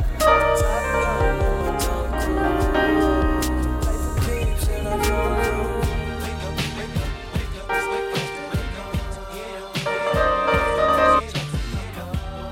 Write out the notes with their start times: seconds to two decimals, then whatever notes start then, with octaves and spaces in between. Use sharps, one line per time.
0.21 D#5
0.27 A#4 D5
0.73 D5
0.84 C5
0.94 A#4 D5
1.20 G4 A#4
1.66 F4 G#4
2.13 D#4 G4
2.37 G4
2.43 D4 F4
2.74 D#4 G4
4.91 G#4
5.00 A#4
5.08 G#4
5.16 A#4
5.25 F4 G#4
5.37 G4 A#4
7.69 G4 A#4
9.86 A#4 D5
10.06 D5
10.16 C5 D#5
10.47 A#4 D5
10.78 D#5
10.88 D5
10.98 C5 D#5